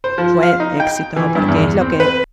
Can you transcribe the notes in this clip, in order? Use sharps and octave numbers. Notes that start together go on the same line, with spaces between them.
C5
F3
F5
D#4
G5
E3
G2
E2
C4
B4